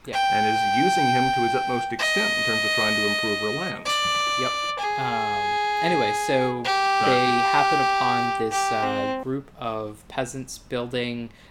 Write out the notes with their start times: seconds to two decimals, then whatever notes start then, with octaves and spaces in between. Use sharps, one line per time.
0.13 G5
1.99 D#5
3.86 D5
4.79 G#4
6.65 G4
8.51 G4
8.82 C4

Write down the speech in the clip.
Yeah. And is using him to his utmost extent in terms of trying to improve her lands. Yep. Um, anyway, so But- they happen upon this uh, group of peasants building